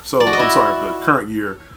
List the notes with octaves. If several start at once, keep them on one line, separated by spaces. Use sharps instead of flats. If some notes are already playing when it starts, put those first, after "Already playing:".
D5
F#4
D#5
E4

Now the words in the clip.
So I'm sorry, the current year